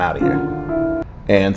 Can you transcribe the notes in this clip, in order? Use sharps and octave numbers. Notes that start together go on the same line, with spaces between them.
D#2 D3 F#3 F4
E4